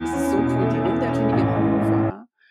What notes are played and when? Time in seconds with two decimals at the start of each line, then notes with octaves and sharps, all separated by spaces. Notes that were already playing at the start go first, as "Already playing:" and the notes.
Already playing: E2
0.13 C#4
0.37 B2
0.61 A3
0.85 E2
1.09 C#4
1.32 A1
1.56 G#3
1.80 A2